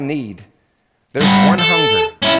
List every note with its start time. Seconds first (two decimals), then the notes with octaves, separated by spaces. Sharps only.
1.20 G2 B3
1.59 A4
2.23 C#4 E4